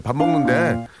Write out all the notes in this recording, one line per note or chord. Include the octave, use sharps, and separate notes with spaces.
D4 F5
A#2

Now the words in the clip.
밥 먹는데